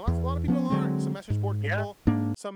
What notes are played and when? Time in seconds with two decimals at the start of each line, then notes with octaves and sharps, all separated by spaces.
0.07 E2
0.48 F3 B3 C#4
0.70 D3 F#3 G#3 C4
1.30 G#2
2.07 G#2 A#3 D4